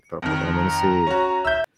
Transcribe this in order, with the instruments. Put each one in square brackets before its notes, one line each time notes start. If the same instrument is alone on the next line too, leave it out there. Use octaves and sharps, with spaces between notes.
[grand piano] F2 D#3
[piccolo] A#5
[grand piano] C#4 F#4
[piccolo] E5 [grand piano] E6 G6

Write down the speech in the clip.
Que para pelo menos ser